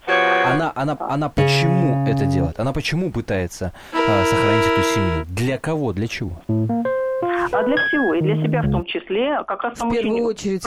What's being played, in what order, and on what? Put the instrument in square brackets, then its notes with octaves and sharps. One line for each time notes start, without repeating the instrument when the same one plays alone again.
[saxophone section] F3 B3 F#4 G4 C#5
[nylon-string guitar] C#3
[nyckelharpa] E4 A#4
[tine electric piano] A2
A#3
C5
F4
B4
G#6
D#3
C#2